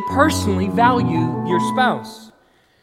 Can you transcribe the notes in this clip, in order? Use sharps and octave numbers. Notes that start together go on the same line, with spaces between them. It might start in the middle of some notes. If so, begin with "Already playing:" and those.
Already playing: B5
F#2
F#2
F#3
F#2
B2 C6
B2
B2 A5
A3
A3 B5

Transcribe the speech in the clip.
personally value your spouse.